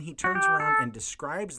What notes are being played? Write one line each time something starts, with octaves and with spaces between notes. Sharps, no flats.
F#4
G4
A4